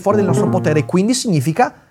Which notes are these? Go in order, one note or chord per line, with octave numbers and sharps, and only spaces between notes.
A2
G#3
C3
G#3
A#2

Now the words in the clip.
fuori del nostro potere quindi significa